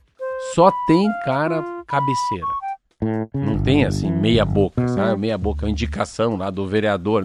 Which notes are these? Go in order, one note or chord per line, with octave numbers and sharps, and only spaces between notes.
C5
B5
F5
F4
B5
C#6
G5
A2
C#3
G1
E3
G1
B2
G3
D2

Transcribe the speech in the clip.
Só tem cara cabeceira. Não tem assim, meia boca, sabe? Meia boca, é uma indicação lá do vereador.